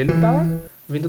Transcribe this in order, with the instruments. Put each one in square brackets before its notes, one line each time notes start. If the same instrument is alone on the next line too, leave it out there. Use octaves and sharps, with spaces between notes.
[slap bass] E3